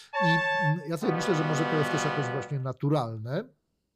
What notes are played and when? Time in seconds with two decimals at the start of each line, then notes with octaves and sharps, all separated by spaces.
0.14 C#5 A5
1.03 B2 F3 G3 B3